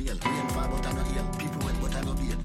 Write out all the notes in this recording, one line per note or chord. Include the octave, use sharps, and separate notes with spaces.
E2 B2 G3 B3 C5 B5